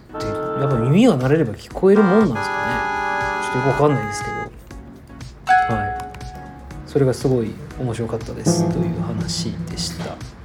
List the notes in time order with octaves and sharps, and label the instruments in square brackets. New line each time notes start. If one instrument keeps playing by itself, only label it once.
[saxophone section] F2 D#3 A4
[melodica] B3 G4 A#4 C5
G3 D4 G#4 G#5
G#4
[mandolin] G#4 F#5 E6
[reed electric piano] G#2 E3 F3